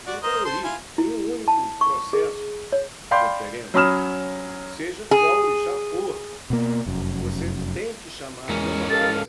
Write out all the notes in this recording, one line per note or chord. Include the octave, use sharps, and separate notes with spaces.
F#4 D5
A#4 C5 D#5
C5 A5 C6
E4 F4 G#5
E4
A5
C#6
G#4
C#5
D5 F5 G5 B5 C6 G6
F#3 C#4 B5 D#6 F6 E7
G#4
B2 A#3
F1 F#2
E2 G#2 G#3 C#4 A#4
G4 A4 A#4 D#5 F5 A6